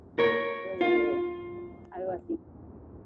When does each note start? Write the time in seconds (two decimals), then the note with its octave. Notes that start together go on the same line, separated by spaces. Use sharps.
0.19 A#4 C#5
0.81 F4